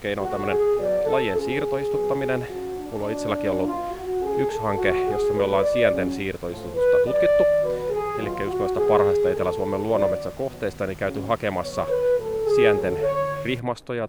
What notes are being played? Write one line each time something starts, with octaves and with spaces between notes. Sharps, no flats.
A2 F3 F#4
G#4
B2 F#3 D5
A4
C#3 F3 G#4
B2 F#3
C#3 F3 F#4
D4
B2 F#3
B2 F#3 F4
F#4
C#3 F3 G#4
A4
A2 F3 F#4
G#4
A2 F#3 B4
D5
C#3 F#3
A2 F3
B4
B2 F#3 D5
B2 F#3 B4
G#4
B2 F#3 F4
F#4
B2 F#3 G#4
B2 A4
F#3
C#3 F#3 D5
B2 F#3
C#3 F#3
B2 F#3 C#5
B4
A2 F#3 A4
G#4
A2 F#3 A4
C#5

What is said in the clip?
keino on tämmöinen lajien siirtoistuttaminen. Mulla on itselläkin ollut yksi hanke, jossa me ollaan sienten siirtoistutusta tutkittu. Eli just noista parhaista Etelä-Suomen luonnonmetsäkohteista niin käyty hakemassa sienten rihmastoja